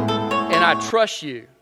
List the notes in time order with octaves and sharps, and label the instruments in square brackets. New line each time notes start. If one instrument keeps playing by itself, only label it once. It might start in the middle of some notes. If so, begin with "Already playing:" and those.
Already playing: [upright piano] A2 G#3 B3 E4 G#4
[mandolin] A4
C#5
C#5